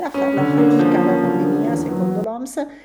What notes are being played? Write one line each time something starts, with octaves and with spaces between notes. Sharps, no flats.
C#4
D3
A#3
F3
C#4
D3
A#3
E2
F#3